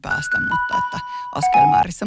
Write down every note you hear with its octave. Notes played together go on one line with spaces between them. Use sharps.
F#6
F#6
B5
B5
F#5
G#5